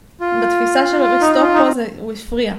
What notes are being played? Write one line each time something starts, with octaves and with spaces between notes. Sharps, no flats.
F4
F4
D#4
D#4
F4
D#4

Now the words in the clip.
בתפיסה של אריסטו פה זה, הוא הפריע.